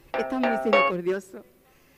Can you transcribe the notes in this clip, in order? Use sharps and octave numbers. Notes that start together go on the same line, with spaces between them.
C3
C3
C#3 C#5